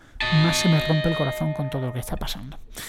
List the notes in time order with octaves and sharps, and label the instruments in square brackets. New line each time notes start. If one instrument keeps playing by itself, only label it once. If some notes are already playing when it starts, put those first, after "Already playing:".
[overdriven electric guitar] D#5 A5